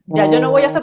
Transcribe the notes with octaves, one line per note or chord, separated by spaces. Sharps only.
D#3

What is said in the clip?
ya yo no voy a,